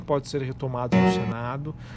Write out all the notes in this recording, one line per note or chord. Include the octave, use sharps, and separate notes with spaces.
F#2 F#3